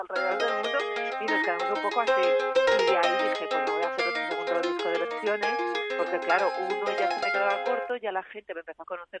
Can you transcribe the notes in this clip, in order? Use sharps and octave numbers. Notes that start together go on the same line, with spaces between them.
C4 F5
G#4
D#5
C4
A#3 D#5
G#4
A#3
C4
D#4
G#4
C4
D#4
G#4
C4 C5
G#4
C4
C4 C5
A#4
G#4
A#4
C4
C4 D#5
D#4
G#4
C4
G#4
C4
A#3 F5
D#4
G#4
C4
F4
G#4
A#3
D#4
G#4
A#3 G#5
F4
G#4
C4
F4
G#4
F5
C4 G#5
F4
G#4
C4 D#5
F4 F5
G#5
G#4 F5
C4
G#4
C4